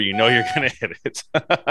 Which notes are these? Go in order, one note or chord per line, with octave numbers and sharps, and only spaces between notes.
F#5